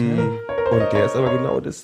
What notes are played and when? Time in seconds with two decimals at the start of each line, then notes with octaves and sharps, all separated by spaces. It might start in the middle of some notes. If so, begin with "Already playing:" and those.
0.18 A#4
0.49 C#5
0.58 A#4
0.66 C5
0.73 C#5
0.80 D#5
0.95 C#5
1.27 C#5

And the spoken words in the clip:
ähm, und der ist aber genau das.